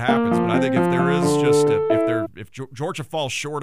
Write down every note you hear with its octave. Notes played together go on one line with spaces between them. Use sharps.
A#3
F3
C4
F3
F3
D3
A4
A4
E4